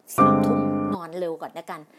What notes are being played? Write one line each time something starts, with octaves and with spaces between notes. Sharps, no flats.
G2 D3 G#3 C4 D6